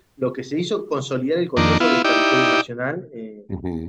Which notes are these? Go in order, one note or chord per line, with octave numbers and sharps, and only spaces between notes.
F2 D#3 A#3 D4
B3 E4 F4
D#4 E4 G4 D5